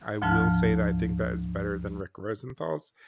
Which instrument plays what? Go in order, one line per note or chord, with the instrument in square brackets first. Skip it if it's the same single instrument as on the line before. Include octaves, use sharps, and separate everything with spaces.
[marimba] D2 G#2 F3 A5 F6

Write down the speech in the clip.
I will say that I think that is better than Rick Rosenthal's.